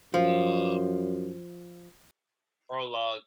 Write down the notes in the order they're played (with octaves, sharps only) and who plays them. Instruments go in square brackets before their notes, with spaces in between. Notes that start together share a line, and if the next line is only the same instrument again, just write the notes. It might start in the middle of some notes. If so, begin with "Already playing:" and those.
[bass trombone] F#2 [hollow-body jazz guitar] F3